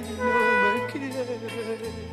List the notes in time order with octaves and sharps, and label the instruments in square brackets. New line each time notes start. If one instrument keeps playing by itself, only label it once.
[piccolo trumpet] B4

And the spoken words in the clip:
no me quieres,